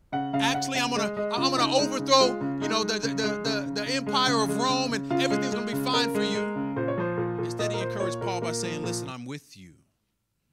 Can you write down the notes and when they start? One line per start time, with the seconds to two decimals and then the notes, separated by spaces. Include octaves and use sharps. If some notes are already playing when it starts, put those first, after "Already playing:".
0.12 C#3 F#5
0.33 C#3 F5
0.54 C#3 F#5
0.74 C#3 F#5
0.95 G#3 D#5
1.17 G#3 D#5
1.37 C#3 F4
1.57 C#3 D#4
1.78 G#3 D#4
1.99 C#3
2.20 G#3 F4
2.41 C#3
2.61 G#3 D#4
2.82 G#3
3.03 C#3
3.24 G#3
3.44 C#3
3.66 C#3
3.86 C#3
4.07 G#3
4.27 C#3
4.48 G#3
4.69 C#3
4.90 C#3
5.10 C#3 F4
5.31 G#3
5.52 G#3
5.73 C#3
5.94 C#3 A#4
6.15 G#3
6.35 G#3
6.56 C#3
6.76 A#2 C5
6.88 C#5
6.98 F3 C5
7.18 A#2
7.39 A#2
7.59 A#2 D#5
7.74 A#4
7.80 A#3 C5
8.00 A#2 C#5
8.21 A#2 A#4
8.42 A#3
8.63 F3
8.84 A#2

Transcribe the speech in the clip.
actually i'm gonna i'm gonna overthrow you know the, the the the empire of rome and everything's gonna be fine for you. Instead he encouraged paul by saying listen i'm with you.